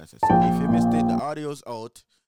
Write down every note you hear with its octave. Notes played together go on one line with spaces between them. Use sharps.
A5
A#1 G5
A#2